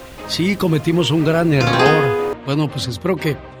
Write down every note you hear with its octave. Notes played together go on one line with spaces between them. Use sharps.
F4
C#4
C4
G#4
B3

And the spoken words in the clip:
sí, cometimos un gran error. Bueno, pues espero que,